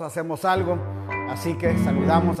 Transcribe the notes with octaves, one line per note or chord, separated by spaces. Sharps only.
G2
B5 B6 D7
F2 A2 F#3
F#2 F3